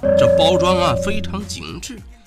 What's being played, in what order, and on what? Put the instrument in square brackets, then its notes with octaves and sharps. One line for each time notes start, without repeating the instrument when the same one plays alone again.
[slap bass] F2 G3 C4 [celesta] C#5 D5